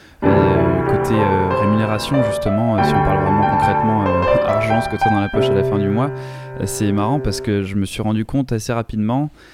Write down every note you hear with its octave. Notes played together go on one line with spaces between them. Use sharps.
D2 C3 E3 G3 D4
E4
G4
C5
A4
C5
D5
E5
E5
D2 D3 G3 G5
G5
G5
A5
G5
A5
G5
A4
C5
C5
D5
E5
G5
G5
C3 G3 E5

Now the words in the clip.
euh, côté rémunération, justement, si on parle vraiment concrètement argent, ce que tu as dans la poche à la fin du mois. c'est marrant parce que je me suis rendu compte assez rapidement